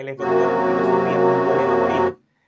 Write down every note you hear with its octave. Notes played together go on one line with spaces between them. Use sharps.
F#2 C3 F#3 A#3 F#4